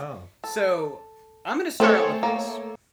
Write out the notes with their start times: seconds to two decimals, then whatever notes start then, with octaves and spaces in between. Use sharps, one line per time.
0.44 A4
1.80 A3 C4 G#4 A4 C5 C#5
2.23 A#3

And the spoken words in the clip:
Wow. So I'm going to start out with this.